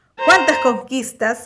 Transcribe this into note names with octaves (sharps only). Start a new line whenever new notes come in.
C5 A#5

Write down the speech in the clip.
¿Cuántas conquistas